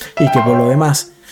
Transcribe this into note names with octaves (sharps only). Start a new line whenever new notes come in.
E5
G5
C6
C#5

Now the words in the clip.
Y que por lo demás,